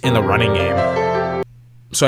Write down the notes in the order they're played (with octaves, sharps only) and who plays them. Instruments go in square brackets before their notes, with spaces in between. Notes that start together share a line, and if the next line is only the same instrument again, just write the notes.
[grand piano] F2 C3 G3 G4 A#4
G4 A#4
A#4 D5
D5 F5
C5 E5
A4
G4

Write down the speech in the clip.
in the running game, so